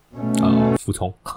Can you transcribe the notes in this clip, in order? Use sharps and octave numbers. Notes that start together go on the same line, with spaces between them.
B2 A3 C#4